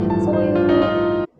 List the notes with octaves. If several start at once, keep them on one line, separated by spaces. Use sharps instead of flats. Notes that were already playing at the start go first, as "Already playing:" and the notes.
Already playing: A1 G2 F3 A3
A5
C5
F4
D#4
F4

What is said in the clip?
そういう